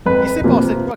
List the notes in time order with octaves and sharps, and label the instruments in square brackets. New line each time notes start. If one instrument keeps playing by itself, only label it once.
[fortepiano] F2 B4
C3 F3 A#3